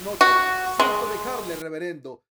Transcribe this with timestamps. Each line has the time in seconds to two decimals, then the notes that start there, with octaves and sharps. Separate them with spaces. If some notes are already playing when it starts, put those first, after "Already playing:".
0.21 F#4
0.80 G#3